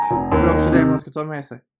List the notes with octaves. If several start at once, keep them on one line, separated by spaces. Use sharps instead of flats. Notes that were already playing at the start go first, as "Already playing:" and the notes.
Already playing: G#5 A#5
F1
D#2
D#3
C3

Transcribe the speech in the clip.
det är väl också det man ska ta med sig.